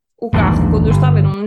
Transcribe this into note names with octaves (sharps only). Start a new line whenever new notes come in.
E1 A#1 G2 D#3
G1